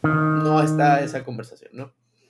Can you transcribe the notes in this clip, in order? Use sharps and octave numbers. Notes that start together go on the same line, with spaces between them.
D#3